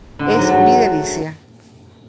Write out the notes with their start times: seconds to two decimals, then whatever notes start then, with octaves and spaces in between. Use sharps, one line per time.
0.19 D3
0.29 G#2
0.39 F#3
0.49 A3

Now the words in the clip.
es mi delicia.